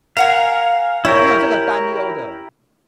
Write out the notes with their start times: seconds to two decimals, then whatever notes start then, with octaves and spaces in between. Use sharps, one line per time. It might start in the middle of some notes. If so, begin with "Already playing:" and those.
0.17 A#4 F5 F#5 G#5
1.05 C#4 E4 G4 A#4